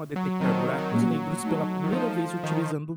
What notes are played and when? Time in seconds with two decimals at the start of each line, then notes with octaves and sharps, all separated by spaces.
0.16 F#3
0.40 D#3 F#3 C4 D#4 A4 D#5
0.53 D#3
0.78 F#3
0.91 A#2 F3 A#3 C#4
1.42 A3 D#4 A4
1.84 D#3
1.92 F3 A3 D#4 A4 D#5
2.43 D#3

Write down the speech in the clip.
a detectar buracos negros pela primeira vez utilizando